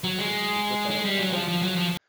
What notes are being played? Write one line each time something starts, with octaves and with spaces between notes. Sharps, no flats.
F#3
G#3
G#3
G3
F#3
F3
F3
F#3
F3